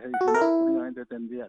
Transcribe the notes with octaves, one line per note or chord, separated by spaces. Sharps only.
F#5
F#4
A4
A#4
E4